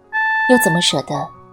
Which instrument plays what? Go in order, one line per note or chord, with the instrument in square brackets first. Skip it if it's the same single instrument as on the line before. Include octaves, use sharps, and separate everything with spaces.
[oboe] A5